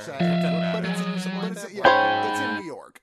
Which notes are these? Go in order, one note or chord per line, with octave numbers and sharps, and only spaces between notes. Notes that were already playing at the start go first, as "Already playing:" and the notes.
F3 E5 F5
F#3
C#4 D#4 G#4 C5 C#5 G5 B5